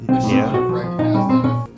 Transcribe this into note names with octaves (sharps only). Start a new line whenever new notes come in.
B1 C4
A2
C4
B1
B1 F#4
F3
F3
A#2 D#4
G3 C#4
A#2 C4
A#2 C#4